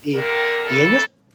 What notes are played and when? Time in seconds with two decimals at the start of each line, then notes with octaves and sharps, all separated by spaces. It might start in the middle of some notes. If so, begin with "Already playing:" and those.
0.14 F2 D3 G3 A#4
0.65 F2 C#3 E3 A4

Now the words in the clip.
Y, y, ellos